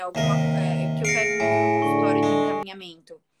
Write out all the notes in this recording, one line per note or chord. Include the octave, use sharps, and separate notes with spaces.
D#2 C3 A#4
G#4 F5 A#6 C#7 D7
A2 G#5
D3 C#6
G#3